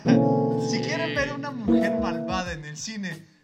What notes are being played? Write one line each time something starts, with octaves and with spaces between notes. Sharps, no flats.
B2 D3 E3 A#3 C4 C#4
A#3 E4 B4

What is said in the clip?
si quieren ver a una mujer malvada en el cine,